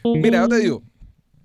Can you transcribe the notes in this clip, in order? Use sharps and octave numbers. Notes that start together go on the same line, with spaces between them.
A#3
D#3
A#3